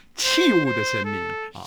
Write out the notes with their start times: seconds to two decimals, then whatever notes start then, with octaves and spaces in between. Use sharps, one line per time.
0.25 C5
0.65 C5
1.05 A4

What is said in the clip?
器物的神明。啊。